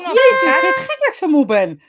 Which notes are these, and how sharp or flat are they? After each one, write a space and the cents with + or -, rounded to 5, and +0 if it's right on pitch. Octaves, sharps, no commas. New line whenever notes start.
C5 +15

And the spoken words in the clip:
Jezus, ik vind het gek dat ik zo moe ben.